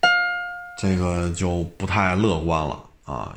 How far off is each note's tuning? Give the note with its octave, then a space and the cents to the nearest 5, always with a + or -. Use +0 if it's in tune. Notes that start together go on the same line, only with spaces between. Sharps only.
F5 +25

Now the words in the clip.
这个就不太乐观了啊。